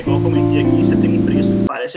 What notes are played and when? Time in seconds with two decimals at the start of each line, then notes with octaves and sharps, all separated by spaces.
0.07 A2 E3 D4 F4
0.35 D4 F4
0.65 C4 E4
0.81 G3
0.92 A3
1.36 G3